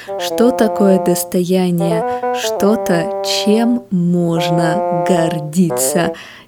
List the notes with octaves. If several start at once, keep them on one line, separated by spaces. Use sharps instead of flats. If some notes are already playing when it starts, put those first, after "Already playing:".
G3
F3
E3
F3
G3
A3
B3
B3
A3
F3
G3
F3
B2
C3
D3
E3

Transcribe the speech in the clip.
Что такое достояние? Что-то, чем можно гордиться